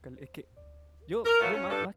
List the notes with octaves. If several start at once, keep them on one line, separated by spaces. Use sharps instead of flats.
A#4
F#3 A3 B3 F4 F#4
C#4
G2 A4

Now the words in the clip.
Carlito? Es que yo, yo más, más